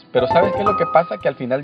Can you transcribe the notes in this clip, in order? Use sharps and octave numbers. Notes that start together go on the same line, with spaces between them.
E5
A5
C5
G5
D#6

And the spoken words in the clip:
Pero ¿sabes qué es lo que pasa? Que al final